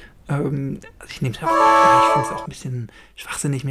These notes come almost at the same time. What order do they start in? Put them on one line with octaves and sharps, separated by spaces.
E4 C#5 D5 A4